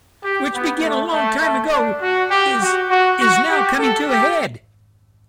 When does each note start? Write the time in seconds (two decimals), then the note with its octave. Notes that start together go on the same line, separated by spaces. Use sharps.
0.23 G4
0.53 B3
0.82 A3
1.13 A3
1.42 A3
1.72 D4
2.02 F#4
2.31 G4
2.61 F#4
2.90 F#4
3.20 F#4
3.50 G4
3.79 A4
4.09 G4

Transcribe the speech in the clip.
which began a long time ago, is, is now coming to a head.